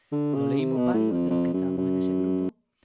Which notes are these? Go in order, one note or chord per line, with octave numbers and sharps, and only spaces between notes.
D3
C#3
C3
B2
A2
F2
F2
F#2
F#2